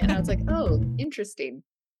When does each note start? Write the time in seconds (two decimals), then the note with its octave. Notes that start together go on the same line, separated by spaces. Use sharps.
0.02 G3 B3
0.16 E3 D4
0.30 A1
0.49 G#3
0.66 D#2 A2
0.82 B2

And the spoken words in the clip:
And I was like, oh, interesting.